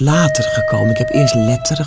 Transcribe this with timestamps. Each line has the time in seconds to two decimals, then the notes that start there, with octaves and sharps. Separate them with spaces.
0.12 D#5
1.12 E5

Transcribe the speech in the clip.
later gekomen. Ik heb eerst letteren